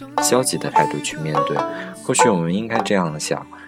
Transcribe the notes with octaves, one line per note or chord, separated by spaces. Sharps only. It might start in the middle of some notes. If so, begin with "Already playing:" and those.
D4 F#4
A4 F5 A5
C4 B4 C#5
D3 E4
B4 A5 B5
C#3 G4